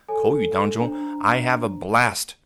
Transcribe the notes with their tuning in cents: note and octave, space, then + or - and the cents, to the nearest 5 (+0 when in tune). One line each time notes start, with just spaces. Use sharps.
A4 +0 C#5 -5 G#5 +0
D4 +0 C5 +0 A#5 +0